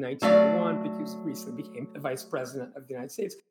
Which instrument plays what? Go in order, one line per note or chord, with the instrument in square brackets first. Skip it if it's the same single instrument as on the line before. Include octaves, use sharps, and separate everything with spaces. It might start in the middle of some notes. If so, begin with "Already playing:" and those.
[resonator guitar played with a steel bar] F#3 A3 D5 F5